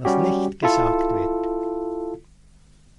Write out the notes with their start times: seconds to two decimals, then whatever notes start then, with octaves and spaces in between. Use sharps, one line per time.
0.05 G3 C#4 F#4 G4
0.63 E4 F4 A4